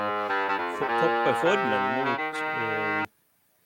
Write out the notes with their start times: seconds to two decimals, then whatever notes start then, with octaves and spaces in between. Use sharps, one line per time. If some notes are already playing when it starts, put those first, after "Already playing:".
Already playing: G#2
0.28 G2
0.48 G2
0.57 F2
0.72 G#2
0.80 C3
0.86 A#2
1.44 C3
2.03 C#3
2.17 D#3
2.32 D#3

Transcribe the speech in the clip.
å toppe formen mot eh,